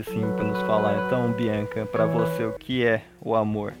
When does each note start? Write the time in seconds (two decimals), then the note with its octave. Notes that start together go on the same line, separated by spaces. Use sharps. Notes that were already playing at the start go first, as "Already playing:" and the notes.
0.07 F#3 A4
0.23 B4
0.39 B4
0.55 B4
0.78 B4
0.88 C#5
0.98 B4
1.95 E3 C#5
2.19 B4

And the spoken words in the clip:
assim, pra nos falar. Então, Bianca, pra você, o que é o amor?